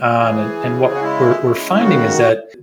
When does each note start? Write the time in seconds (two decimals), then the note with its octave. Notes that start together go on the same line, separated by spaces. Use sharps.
0.19 E3 G#4
0.60 C#3
0.95 F#4
1.01 G#3 E4
1.41 C#3
1.71 E4
1.81 D#3 F#4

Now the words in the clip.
on. And, and what we're, we're finding is that